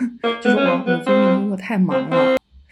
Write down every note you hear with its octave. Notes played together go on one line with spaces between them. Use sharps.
A#3
B3
C#4
C4
B3
C4
C4
C4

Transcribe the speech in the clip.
就是我我最近工作太忙了，